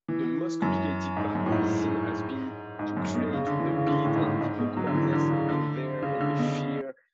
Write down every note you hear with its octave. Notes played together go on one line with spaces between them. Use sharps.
E3
F#2
G#2
F#2
A2
G#2
G#2
F#2
B2
C#3
D3
E3
C#3
D3
A2
G#2
A2
G#2
B2
F#3
D3
E3
D3
C#3
D3
C#3
D3
B2